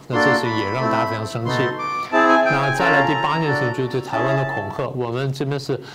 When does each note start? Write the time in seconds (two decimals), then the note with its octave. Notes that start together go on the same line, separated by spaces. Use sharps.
0.12 A#3 D4 F#4 A4 C6
0.46 B5
0.79 A3 C4 E4
1.46 B3 D#4 F#4 A4 C6
1.79 D6
2.12 C4 E4 G#4 A5
2.29 G#5
2.45 G5
2.62 G#5
2.79 C#4 F4 A4 A#5
3.46 D4 F#4 A4
4.12 C#4 E4 G#4 A5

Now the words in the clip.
那这事情也让大家非常生气。那再来第八件事情就是对台湾的恐吓，我们这边是